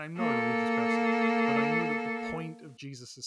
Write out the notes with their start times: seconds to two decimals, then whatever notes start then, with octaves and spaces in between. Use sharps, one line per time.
0.17 A#3 A4